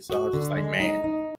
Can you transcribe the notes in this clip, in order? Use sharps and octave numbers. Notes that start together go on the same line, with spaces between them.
F#4
D3
G#3
D#4
D#4